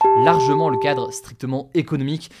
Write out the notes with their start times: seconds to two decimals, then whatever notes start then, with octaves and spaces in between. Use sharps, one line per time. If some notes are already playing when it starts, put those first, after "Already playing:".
0.01 G4 A5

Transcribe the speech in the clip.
largement le cadre strictement économique.